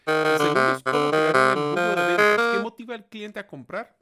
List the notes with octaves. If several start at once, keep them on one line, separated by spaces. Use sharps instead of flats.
D#3
D#3
D3
C3
C3
D3
D#3
C3
D3
F3
F3
G#3
A#3